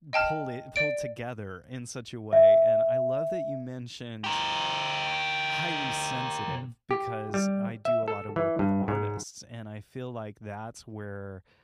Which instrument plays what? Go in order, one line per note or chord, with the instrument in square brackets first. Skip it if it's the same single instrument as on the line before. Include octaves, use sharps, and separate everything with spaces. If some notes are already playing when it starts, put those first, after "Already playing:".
[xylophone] D#5 G5 A5 F6
D5 D7
[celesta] E5
[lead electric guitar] G4 A#4
[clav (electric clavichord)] G4
G3
E5
A4
E3
G2
G#2